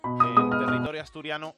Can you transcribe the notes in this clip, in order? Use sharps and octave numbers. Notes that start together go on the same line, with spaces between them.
B2 B5
D#6
G#3 B3 D#6
F6
B2 F6